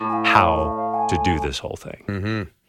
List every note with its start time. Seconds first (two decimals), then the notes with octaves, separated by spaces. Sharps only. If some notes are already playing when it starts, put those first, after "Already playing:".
Already playing: A2
0.09 G#5
0.13 F5
0.37 C#5
0.66 F5
0.94 G#5